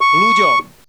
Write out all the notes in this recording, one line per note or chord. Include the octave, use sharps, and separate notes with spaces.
C#6